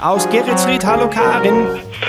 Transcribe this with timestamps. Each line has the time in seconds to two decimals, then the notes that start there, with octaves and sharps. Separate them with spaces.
0.14 F3 G3 D4 F4 F#4 G#4
0.47 F#3 C4
0.86 D2 A#3 G#4
1.18 C2 F#2 F#3 A#4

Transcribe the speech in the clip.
Aus Geretsried. Hallo Karin.